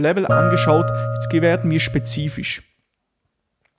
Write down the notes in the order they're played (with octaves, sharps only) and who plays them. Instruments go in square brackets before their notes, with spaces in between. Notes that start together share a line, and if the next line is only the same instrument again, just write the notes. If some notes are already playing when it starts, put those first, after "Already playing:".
[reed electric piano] A#2 C#5 D#5 D#6 F6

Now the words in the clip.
Level angeschaut. Jetzt werden wir spezifisch.